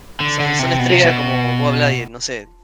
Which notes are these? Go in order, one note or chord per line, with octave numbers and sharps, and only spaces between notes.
D3
D3
C3
B2
C3
B2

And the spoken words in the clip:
Son, son estrellas Sí, como vos hablás de, no sé,